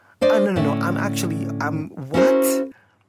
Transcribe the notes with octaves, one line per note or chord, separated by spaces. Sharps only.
D4 C5 D5 D#5
A2 D3 C#4 E5
C#4 E4 F#4 A#4 C5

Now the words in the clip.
Uh, no, no, no. I'm actually, I'm what?